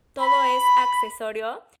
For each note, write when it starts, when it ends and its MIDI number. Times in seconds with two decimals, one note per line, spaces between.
0.21 1.12 83